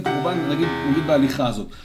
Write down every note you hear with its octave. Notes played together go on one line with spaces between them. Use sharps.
C3 F#5
E3
E2
E2